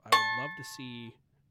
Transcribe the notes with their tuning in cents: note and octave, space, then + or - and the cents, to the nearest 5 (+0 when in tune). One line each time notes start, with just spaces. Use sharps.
A5 -5 C#6 -40